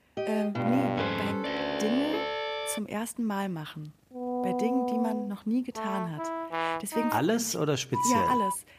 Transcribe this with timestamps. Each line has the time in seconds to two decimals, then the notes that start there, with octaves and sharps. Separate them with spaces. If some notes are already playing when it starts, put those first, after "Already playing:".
0.17 G4 D#5
0.55 G2 B2 F4
0.97 F2 G#2 C#4 A4 B4 C5
1.44 D2 D5 E5
2.13 A4
4.13 B3
5.76 A3
6.18 E4
6.51 E3
6.92 D#4
7.94 B5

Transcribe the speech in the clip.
Ähm, nee, beim Dinge zum ersten Mal machen. Bei Dingen, die man noch nie getan hat. Deswegen alles sich, oder speziell? Ja, alles.